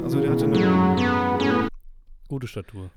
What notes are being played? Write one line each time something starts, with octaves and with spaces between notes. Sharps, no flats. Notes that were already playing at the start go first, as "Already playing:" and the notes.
Already playing: E3 F#3
C#3
B2
A2
G#2 F#3
F#2
G#2
B3
G#2
A2 C#4
B3